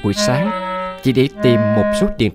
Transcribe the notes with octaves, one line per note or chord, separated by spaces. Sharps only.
G#3
G3
F#3
F#3
G#3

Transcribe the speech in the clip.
buổi sáng chỉ để tìm một số điện